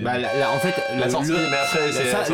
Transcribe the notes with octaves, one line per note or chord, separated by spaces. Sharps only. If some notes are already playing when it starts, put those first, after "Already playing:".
C#5 G5
F5 E6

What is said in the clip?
Bah là, là, en fait, le, la sortie, le- mais après, c'est. ça, la sortie.